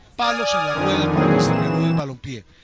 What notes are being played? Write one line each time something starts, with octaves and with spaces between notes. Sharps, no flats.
D5 G#5 D#6 F6
F2 D3 D#3
A#2 E3 F#3 C4 G#4
E3 E7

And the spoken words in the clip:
palos en la rueda para que se reanude el balompié.